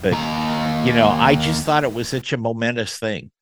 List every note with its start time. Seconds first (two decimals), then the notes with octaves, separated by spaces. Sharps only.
0.12 D#2 A#5